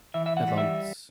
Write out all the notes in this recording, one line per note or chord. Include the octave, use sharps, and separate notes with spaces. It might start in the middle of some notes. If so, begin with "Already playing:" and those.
E3 E5
E5
F#5
G3
E5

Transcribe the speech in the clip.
et eller annet